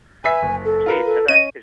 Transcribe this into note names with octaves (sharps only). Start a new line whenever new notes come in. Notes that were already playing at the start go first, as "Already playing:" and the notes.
B4 E5 G#5 B6
F#1
A4
F4 A#4 B4
A4
C#4 D#5 D#7